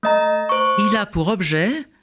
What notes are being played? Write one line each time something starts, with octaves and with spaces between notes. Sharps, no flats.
A3 D#5 A#5
C5 C#6